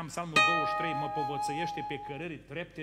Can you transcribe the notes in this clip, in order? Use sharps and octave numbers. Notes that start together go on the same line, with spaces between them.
D#5 G#5